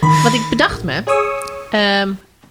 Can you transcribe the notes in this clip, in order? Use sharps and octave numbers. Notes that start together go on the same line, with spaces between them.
D#3 B5
A#1
G#4 C#5 G#5 C#6 D#6 E6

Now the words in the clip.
Want ik bedacht me. ehm,